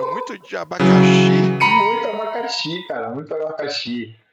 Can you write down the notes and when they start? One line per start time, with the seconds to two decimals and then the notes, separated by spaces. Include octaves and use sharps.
0.79 C#3 E3 F#3
1.60 A#5 B5 C#7 D#7